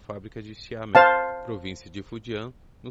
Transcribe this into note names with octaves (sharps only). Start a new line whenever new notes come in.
C5 F5 A5